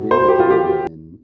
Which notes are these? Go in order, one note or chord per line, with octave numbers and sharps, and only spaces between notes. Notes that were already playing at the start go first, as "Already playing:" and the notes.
Already playing: B2
C5
G4
F4
G4